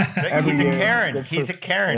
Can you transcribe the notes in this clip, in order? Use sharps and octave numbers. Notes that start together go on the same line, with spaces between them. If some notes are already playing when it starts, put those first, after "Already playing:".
C4
D4
F3